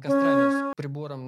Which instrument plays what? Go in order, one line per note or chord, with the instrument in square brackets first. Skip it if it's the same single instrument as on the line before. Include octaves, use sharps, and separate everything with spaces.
[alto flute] C#4